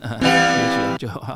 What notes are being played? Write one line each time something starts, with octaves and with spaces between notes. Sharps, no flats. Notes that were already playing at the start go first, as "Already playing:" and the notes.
E3 G3 B3 C4 E4 F5